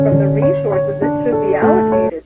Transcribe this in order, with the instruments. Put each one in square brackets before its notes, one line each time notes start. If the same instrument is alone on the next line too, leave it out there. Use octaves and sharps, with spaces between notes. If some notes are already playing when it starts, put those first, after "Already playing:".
Already playing: [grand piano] D3 C#4
D3
C#5
C#5
D4
A4
A3
C#5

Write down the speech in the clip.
from the resources that should be allocated